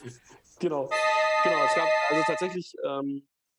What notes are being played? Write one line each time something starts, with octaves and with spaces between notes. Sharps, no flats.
D#5 A5 D#6 B6 C7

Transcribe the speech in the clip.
genau, genau. Es gab also tatsächlich, ähm,